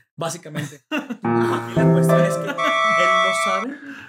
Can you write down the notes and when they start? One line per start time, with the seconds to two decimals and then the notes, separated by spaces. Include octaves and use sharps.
1.25 A#2
1.76 C3 E3
2.09 C5 D5 E5
2.58 E5 C#6 D6